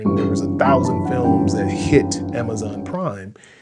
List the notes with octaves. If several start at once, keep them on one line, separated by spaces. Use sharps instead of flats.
G1 F#2 C#3 E3 G3 C#6
G1 F#2 C#3 E3 G3 B5
A5
F#5
G1 F#2 C#3 E3 G3 G5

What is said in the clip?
and there was a thousand films that hit Amazon Prime,